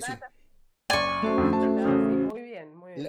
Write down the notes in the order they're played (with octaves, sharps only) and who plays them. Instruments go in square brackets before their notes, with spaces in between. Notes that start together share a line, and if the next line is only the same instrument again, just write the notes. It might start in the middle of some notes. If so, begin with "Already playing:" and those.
[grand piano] F#1 D5 [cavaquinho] G#5 C#6
[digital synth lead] A3 [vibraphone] C#4 F#4 C5
[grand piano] F2 D3
A5
A1 C#3